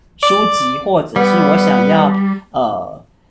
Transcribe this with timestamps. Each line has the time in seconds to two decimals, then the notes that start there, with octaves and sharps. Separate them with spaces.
0.23 D5
1.16 G3 B3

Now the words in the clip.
书籍，或者是我想要呃